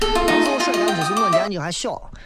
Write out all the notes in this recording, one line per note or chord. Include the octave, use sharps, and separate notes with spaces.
A4
F4
D#4
G#4
F4
D#5
G5
D#6
D6
E5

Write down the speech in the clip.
当时我甩干机是我年纪还小，